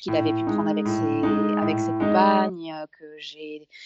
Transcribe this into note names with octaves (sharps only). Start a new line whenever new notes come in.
A2
G#3 D#4
A2
G#3 D#4
A2
G#3 D#4